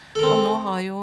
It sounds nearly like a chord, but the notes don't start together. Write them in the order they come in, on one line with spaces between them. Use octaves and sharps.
A4 A#4 C4